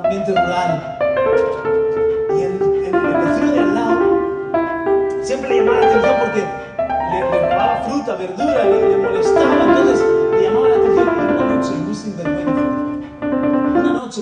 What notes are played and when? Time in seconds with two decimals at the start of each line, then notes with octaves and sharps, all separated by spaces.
0.04 E5
0.36 F5
0.69 E5
1.01 D5
1.17 C5
1.26 A4
1.33 A#4
1.65 A4
1.97 A4
2.29 G4
2.61 G4
2.93 F4
3.04 D4
3.14 E4
3.26 D4
3.41 D4
3.57 F4
3.89 F4
4.00 G4
4.12 F4
4.54 E4
4.86 G4
5.50 G4
5.58 A4
5.67 A#4
5.75 A4
5.82 G5
5.93 A#4
6.04 D5
6.79 E5
6.90 G5
7.00 A#5
7.11 A5
7.22 C5
7.32 D5
7.43 E5
7.51 F5
7.59 G5
7.67 A5
8.40 F5
8.48 E5
8.56 D5
8.64 G4
8.71 A4
8.82 G4
8.93 A4
9.04 A#4
9.15 A4
9.25 G4
9.36 E4
9.44 C4
9.52 D4
9.60 E4
9.68 F4
9.79 G4
9.90 A4
10.00 A4
10.33 A4
10.48 A4
10.64 A4
10.75 G4
10.86 G4
10.97 F4
11.07 E4
11.19 D4
11.29 D4
11.40 C4
11.50 D4
12.25 D4
12.47 C4
12.57 D4
13.22 D4
13.32 C4
13.43 D4
13.53 C4
13.64 D4
13.75 F4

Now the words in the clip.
ambiente rural. Y el, vecino de al lado siempre le llamaba la atención porque le, le robaba fruta, verdura, le, le molestaba, entonces le llamaba la atención. Y una noche, muy sinvergüenza, una noche